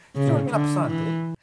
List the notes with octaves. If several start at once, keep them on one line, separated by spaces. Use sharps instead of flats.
C#3
D3
E3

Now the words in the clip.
Și mm-hmm. vorbim la persoana întâi,